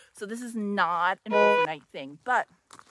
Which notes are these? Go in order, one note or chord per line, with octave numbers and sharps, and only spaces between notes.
G#3 B4